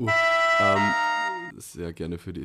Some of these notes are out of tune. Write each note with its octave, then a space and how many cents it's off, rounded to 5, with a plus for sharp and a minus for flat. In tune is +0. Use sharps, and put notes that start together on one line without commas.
E5 +10 G5 +0 B5 +0
D#4 -10 F5 +0 A#5 +0